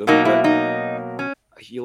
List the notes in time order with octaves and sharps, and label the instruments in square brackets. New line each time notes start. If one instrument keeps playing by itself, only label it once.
[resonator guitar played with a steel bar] B2 F#3 A#3 D#4
E4
D#4
C#4